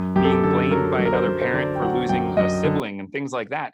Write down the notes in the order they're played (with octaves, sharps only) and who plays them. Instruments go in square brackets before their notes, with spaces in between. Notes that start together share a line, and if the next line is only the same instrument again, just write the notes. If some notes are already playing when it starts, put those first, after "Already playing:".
Already playing: [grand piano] F#2
F#2 G4
A4
G4
D3 A4
F#3 A#4
F#2
A#4
C5
F#2
C5
D3 D5
G5
F#3 F#5
F#2 G5
F#2 D#5
D3